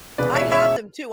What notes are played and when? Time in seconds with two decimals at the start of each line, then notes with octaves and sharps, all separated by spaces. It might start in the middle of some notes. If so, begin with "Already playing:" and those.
0.18 E1 E2 C#3 B4 D5
0.35 C#5 E5
0.52 C#5 E5